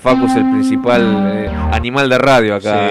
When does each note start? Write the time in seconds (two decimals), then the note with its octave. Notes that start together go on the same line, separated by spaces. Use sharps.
0.10 C4
0.94 G3
1.47 D#2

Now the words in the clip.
Facu. es el principal eh, animal de radio acá.